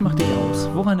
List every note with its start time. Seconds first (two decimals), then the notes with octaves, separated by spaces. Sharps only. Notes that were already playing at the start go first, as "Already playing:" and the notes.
0.04 D#3 D4
0.20 G2